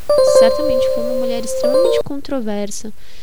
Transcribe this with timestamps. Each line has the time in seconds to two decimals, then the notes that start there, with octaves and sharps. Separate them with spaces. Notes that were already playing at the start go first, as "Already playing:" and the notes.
0.09 D5
0.18 C5
0.27 D5
0.35 C5
1.64 D5
1.74 C5
1.85 A#4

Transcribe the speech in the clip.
certamente foi uma mulher extremamente controversa.